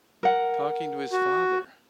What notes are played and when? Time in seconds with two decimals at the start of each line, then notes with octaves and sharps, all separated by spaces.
0.23 A#4 F#5
1.12 F#4